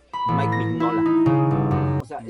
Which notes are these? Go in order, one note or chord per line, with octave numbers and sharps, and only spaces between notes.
B5
A1
A#6
E4
D#4
C#3
G1
F#2